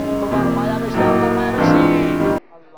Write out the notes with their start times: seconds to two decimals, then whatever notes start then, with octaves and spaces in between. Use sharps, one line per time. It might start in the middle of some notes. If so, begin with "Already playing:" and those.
Already playing: F#2 D#3 G#3 C#4
0.31 C3 F3 A#3
0.94 A2 F#3 A#3 D#4
1.57 G2 E3 G#3 C4 F4
2.20 D#3 G3